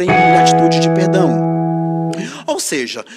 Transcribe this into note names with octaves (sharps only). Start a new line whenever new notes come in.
E3 G#4 F#5